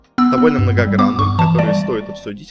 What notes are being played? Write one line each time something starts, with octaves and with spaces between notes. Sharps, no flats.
B3 E6
B3
G2
G3
B3 D6
G2 C#6
E3 A5
G3 D5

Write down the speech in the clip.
довольно многогранным, которые стоит обсудить.